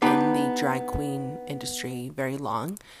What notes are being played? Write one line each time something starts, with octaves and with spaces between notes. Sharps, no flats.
B3 D4 D#4 G4 B4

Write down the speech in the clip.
in the drag queen industry very long.